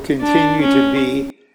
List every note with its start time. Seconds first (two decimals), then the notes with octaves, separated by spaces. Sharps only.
0.21 D4
0.61 C#4